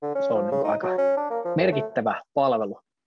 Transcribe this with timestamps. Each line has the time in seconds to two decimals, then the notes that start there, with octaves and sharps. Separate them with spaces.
0.03 D3
0.15 C#4
0.35 F3
0.52 C#3
0.64 D#4
0.82 F#3
0.98 C#4
1.17 D4
1.30 A#3
1.45 F3
1.59 F#2
1.72 A3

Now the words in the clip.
se on niin kuin aika merkittävä palvelu